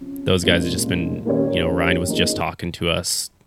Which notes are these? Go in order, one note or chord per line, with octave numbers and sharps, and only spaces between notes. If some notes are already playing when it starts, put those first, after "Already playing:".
Already playing: C3 F3 C#4
C2 A#2 G#3 C#4 F4
D#3 A#3 C#4 G4 C#5
F3 A#3 D#4 G#4